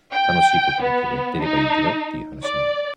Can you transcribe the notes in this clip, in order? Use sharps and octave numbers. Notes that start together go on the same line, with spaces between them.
G5
B3
D#4
D5